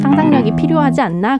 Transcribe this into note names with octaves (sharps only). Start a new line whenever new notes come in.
G2
B2
A#2
E2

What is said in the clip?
상상력이 필요하지 않나.